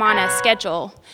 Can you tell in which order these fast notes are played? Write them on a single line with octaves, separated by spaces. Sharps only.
A#5 C#5 B4 F#5